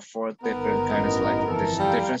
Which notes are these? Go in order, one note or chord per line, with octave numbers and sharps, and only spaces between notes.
G1 D#3 B3 A#4
A1 D#5
F2 E3 A4
G3 F5 G5 A#5